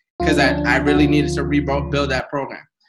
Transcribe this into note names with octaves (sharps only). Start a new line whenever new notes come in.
D2 D3 F3 F4
D4
C#4
D4
F#4
D2 D3 F3 F4
D2 C#3 F3